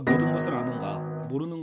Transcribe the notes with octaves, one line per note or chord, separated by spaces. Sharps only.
G#1 B3 A#6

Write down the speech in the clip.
모든 것을 아는가? 모르는